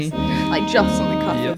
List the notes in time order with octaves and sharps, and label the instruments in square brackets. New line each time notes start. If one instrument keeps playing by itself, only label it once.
[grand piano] D#2 D#3 G3 C4 [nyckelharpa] D#4
[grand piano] D#2 D#3 G3 C4
F4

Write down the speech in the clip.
18? Like just on the cusp Yep.